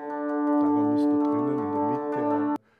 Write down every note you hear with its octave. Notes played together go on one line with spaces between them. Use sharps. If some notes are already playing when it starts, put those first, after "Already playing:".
Already playing: D3
D4
D3
D3
D3
D3
D3
A3
A3
D3
D3
D3
D4
A3